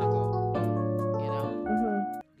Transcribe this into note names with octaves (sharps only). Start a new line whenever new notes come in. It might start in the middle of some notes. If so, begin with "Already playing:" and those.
Already playing: A2 F3 A3 F#4 G#4 B4
G#4
F#4
A2 F#3 A3 D4 F4 D5
C#5
C#5
A4
C#5
B2 A3 D4 F4 D5
F#5
F#5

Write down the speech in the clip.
a go you know mm-hmm.